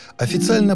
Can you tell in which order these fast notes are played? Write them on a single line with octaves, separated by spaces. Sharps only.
G#3 F3 F4 F#3 D4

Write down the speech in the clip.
официально